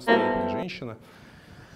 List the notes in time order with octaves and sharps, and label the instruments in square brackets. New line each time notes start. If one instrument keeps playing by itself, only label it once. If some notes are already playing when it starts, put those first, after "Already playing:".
[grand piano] G3 B3 E4 A4 C5 [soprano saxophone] A#3